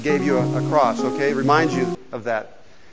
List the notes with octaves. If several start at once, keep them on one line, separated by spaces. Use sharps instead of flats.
F#3 G#4
F#4
F#3 D#4
C#3
C#3
C#4
A#3
C4 G#4
D#4
A#3
C3
C#4 F#4
F3 F4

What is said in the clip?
gave you a, a cross. Okay, it reminds you of that.